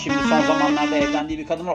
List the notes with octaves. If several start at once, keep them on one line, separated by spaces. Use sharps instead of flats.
C#4
A#3
C#4
D4
D4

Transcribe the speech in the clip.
Şimdi son zamanlarda evlendiği bir kadın var.